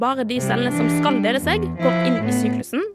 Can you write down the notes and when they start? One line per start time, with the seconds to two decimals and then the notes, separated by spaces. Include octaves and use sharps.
0.36 C3 G3
0.68 E3 D4
1.07 G3
1.39 E2
1.77 F3 E4
2.20 A2 B3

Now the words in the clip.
bare de cellene som skal dele seg, går inn i syklusen